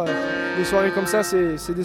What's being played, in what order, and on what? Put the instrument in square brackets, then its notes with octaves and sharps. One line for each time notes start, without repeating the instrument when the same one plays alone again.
[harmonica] F3 [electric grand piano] C#4 D#4 A#4
[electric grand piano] E6 A#6